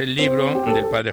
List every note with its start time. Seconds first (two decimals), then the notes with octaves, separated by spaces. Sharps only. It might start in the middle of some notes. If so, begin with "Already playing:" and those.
0.19 C4
0.55 G4
0.67 A4
0.79 A4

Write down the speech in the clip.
el libro del padre